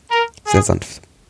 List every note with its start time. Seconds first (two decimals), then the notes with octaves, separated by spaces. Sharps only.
0.11 A#4
0.47 G#4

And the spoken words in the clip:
Sehr sanft.